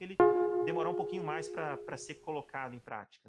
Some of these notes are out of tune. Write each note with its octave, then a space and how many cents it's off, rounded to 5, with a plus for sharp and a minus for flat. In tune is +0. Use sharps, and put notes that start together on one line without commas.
F4 +30 G#4 +0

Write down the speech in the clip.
ele demorar um pouquinho mais para ser colocado em prática.